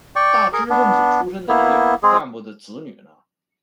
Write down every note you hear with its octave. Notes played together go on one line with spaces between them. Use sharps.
D5 G5 C#6
G#4 A#4
B3 D4
A#3 B3 E4
G#3 C4 G#4